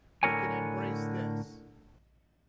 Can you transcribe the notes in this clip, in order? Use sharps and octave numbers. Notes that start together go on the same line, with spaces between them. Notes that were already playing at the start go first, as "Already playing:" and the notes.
A2 D3 C4 A#4 C#5 G#5